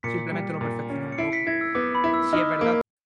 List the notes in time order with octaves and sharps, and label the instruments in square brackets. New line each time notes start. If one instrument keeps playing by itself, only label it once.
[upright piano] A#2 [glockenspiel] B6 C#7
[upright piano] G3
A#2
C#4
[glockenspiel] C#7
[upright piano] E4 [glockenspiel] C7 D7
[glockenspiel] B6 C#7
[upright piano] E4 [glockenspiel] G#6 A#6
[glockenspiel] E6
[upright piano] B3 [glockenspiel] D6
[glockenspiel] B5
[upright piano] E4
[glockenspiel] E6
[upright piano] D#4 [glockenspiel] F6
[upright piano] A#3